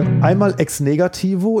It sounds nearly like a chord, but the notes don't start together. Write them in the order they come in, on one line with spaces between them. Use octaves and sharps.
F#3 B2 D#3